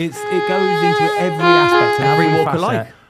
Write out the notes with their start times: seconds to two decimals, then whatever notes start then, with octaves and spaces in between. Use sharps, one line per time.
0.18 G#4
1.41 F4
1.73 G#4
2.03 G#4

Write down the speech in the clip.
It's, it goes into every aspect and Every every, walk of life.